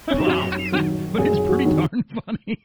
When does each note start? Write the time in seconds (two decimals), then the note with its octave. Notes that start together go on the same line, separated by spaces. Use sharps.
0.10 C#4
0.18 D#4
0.26 F#2 F#4
0.72 D#3 F#3
1.18 F#2 G#4
1.49 F#4
1.65 D#3 F#3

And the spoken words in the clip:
Wow. but it's pretty darn funny.